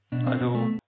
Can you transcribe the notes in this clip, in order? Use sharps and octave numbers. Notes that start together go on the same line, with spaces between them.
B2 D4
C4
B2
A3